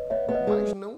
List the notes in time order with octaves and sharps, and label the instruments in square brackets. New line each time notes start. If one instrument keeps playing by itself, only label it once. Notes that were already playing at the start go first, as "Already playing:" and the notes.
Already playing: [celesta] B4 C#5 D#5
[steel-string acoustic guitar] B3 [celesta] C#5 E5
[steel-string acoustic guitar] B3
[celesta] B4 D#5
[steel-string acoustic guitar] G#3